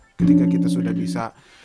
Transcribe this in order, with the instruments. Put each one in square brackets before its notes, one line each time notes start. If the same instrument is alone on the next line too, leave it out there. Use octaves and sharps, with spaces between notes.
[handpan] F3 C#4 D4